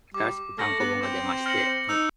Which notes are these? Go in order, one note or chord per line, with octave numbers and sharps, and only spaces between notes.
G3 D6
A3 F6 A#6 C#7 F#7
B3
C4 D6
F6 A#6 C#7 F#7
D#4 E6